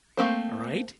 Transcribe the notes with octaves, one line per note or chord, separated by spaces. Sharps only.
A3 A#3 C4 C5